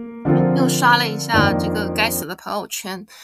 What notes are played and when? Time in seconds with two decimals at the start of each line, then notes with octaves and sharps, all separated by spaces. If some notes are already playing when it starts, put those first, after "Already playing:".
Already playing: A#3
0.25 D3 F3 C4 F4 A#4
1.33 F2 D#3 A#3 D4 F4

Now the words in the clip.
又刷了一下这个该死的朋友圈，